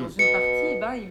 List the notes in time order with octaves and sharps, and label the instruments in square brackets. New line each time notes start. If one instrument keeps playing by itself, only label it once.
[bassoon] B2 [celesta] C#7